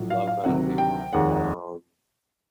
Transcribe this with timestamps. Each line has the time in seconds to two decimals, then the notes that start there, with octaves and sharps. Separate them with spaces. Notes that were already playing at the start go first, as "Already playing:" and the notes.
Already playing: A#1 A2 F#3
0.10 F5
0.27 F5
0.44 D2 C3 D#3 F#3 F#5
0.78 G5
1.13 F1 D#2 D#3 G#3 F#5
1.30 F#5